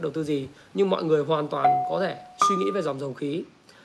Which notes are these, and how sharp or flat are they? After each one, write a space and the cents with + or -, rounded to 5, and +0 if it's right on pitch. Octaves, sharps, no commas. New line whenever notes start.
F#5 -25
D6 +45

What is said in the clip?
đầu tư gì. Nhưng mọi người hoàn toàn có thể suy nghĩ về dòng dầu khí.